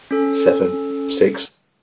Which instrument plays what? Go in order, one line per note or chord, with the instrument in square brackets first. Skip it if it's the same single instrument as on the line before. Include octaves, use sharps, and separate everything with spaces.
[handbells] C#4 A4